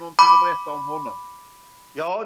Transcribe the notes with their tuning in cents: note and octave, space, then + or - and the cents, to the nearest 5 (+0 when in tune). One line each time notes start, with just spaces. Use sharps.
B5 +0 D6 +0